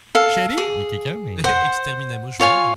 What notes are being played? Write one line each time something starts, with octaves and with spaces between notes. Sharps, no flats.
A4 F5
G#4
C5 F#5
F4 C#5 F5 G#5